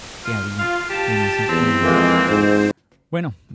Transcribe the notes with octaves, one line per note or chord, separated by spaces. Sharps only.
F4
F4 F5
G4 A5
E2 C4
F2 E3 G#3 A#3
G#2 C5